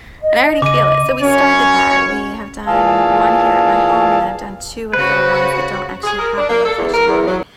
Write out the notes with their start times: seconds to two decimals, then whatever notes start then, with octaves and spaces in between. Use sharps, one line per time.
0.21 D#5
0.62 C#3 D6 D#7
1.21 F#2 C#4 C#5
2.67 A#2 E3 G#4 F5 A5 E6
4.93 C#3 F#4 B4 C5
6.04 G#4
6.18 A#4
6.38 D4
6.50 A#3
6.65 A4
6.78 E2
6.94 A#4
7.08 E2
7.27 F#3